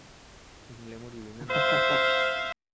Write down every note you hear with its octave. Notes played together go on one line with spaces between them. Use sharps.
C5 E5 F5